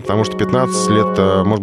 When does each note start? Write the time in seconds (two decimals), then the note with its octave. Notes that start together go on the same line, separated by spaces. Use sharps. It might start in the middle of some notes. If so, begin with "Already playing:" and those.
0.04 G#2 F#3 F#4
0.73 G#2 F#3